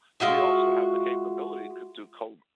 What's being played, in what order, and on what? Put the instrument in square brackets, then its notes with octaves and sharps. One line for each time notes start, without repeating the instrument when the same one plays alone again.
[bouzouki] G#3 F4 F#4 E5